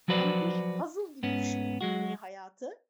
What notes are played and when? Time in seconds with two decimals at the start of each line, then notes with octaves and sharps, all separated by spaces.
0.08 F3 F#3 F#4 B4 C5 D5
1.23 G#2 B3 C#4
1.81 F#3 G#3 F#4